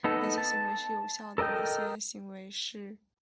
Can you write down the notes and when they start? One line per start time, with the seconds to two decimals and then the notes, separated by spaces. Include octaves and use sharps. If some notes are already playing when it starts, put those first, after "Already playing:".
0.04 B3 D#4 A4
0.38 A5
1.38 A4 A#4 D#5 G5 G6